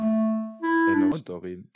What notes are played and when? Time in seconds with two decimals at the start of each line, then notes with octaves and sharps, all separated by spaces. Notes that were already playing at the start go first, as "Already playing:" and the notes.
Already playing: A3
0.62 E4
0.95 D4